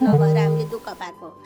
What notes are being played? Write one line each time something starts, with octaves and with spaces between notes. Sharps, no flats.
C4
G#3
D3
D#3